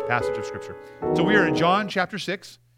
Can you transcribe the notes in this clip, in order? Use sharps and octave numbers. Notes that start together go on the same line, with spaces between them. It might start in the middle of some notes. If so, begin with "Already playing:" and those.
Already playing: G#4 A4 B4 C#5
G#4 B4
E2 D#3 F#3 B3 D#4 F#4 A4
G#4 B4
B4 D#5